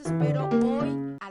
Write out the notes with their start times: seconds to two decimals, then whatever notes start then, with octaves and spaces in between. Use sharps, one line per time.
0.05 E3
0.20 D3
0.39 G4
0.51 A#3
0.79 C#3